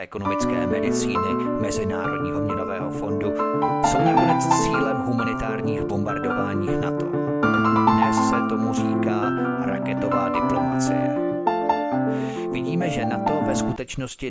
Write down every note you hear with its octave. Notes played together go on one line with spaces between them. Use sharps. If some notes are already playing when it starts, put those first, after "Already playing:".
D4 B5 D6
B2
D4
A3
B2
A3
A3 C6 E6
B2
D4
A3
A3
D4
D3 D6 F6
D3
D4
A3 C6 E6
A3
D3
D3
A3
D4
A3 C6 E6
D3
G5 B5
D3
A3 F5 A5
E3 F5
G5
C3 F5 A5
C3 G5 B5
E3
A5 C6
A3
C4 D6 F6
C4
C4
C4 D6 F6
C3
A3
D3
F3
D3
D3 E6 G6
B3
D6 F6
D3
F3
D3
D3
F3
D3
D3
A2 D6 F6
A2 D6 F6
C6 E6
A2 B5 D6
A2 A5 C6
A2 A5 C6
C4 A5 C6
A2 D6 F6
C4
C4
A2
F3
F3
C3 E6 G6
B3
D6 F6
C3
G3
C3
D4
B3 C6 E6
D4
B5 D6
C3
C3 G5
C3
D4
D4
F3
F3
A3 F5 A5
D4
F5 A5
D4
C3 G5
A3
A3
F3
C3
A3
D4 F5
A2
G5
G3
D4 F5 A5
A2
A2